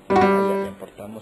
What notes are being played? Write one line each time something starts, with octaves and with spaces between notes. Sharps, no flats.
G3
F#4
G3